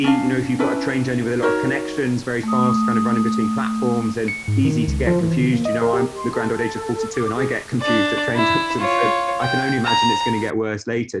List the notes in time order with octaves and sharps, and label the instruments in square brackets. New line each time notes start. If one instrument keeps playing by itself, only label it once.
[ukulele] C#4 D4 F5
C#4 D4 E4 B4
D#4 F#4 A#4 C#5
[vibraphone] A3 D#6
[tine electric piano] C#7
G#2
D#3
C#2
F3
E3
D3
A#3
D#5
A#4
G4
[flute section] C6
A4
D6
G#4
[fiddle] D4 D5
E4
F4 C#5
G5
A#5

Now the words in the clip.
You know, if you've got a train journey with a lot of connections, very fast, kind of running between platforms and easy to get confused. You know, I'm the grand old age of 42 and I get confused at train junctions. So I can only imagine it's going to get worse later.